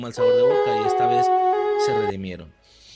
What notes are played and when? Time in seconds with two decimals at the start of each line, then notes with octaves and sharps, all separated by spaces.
0.18 B4
0.52 G#4
0.86 F#4
1.53 G#4